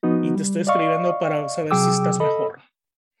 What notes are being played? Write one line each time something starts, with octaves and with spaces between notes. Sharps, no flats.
F3 B3 D#4 F#4
G3
D5 D#5 F5 C#6
C3 F#3 G#4 G5 D6 E6
A4 D#5 B5